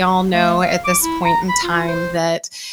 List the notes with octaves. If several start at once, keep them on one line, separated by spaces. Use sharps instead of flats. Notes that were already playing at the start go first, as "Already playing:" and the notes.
A3
F5
D6
E4
A#5
B5
F4
C5